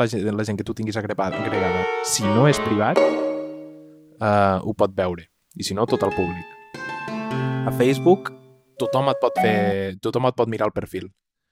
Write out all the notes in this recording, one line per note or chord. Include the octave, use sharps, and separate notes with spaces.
D#3 E3 G3 C#4 E5
F#4 A4 A#4
D#4 F#4 G4 C#5
A2 G#3 A3
D#3 C#5
G#4
A5
C5
A5
A3
C3
D6
C#5
F#3 D#5 E5 F#5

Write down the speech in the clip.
la gent, la gent que tu tinguis agregada, si no és privat, eh, ho pot veure. I si no, tot el públic. A Facebook tothom et pot fer, tothom et pot mirar el perfil.